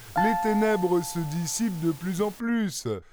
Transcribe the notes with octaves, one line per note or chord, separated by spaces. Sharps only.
F5 A5